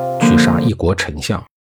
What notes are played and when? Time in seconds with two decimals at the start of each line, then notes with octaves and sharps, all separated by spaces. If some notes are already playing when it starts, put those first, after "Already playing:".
Already playing: C3 F4
0.21 D3 F3 A#3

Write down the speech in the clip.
去杀一国丞相，